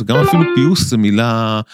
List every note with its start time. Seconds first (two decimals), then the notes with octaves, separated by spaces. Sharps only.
0.15 B4
0.22 G4
0.28 G5
0.35 D4
0.41 F4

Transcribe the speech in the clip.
וגם אפילו פיוס זה מילה,